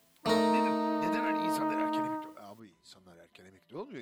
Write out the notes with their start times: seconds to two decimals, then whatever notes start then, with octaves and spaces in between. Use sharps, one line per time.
0.26 A3 D#4 A#4